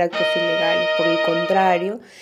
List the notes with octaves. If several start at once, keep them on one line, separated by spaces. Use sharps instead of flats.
A#4 D#5